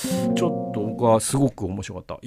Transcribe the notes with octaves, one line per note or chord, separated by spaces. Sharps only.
C4
F#3
A#2
A#3
B2